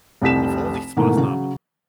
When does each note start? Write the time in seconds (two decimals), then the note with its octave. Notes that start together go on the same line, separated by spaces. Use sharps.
0.22 F1 C2 G4 B6 E7
0.97 G#2 B2 D#3 E3 A3 A#3
1.17 C#3 F#3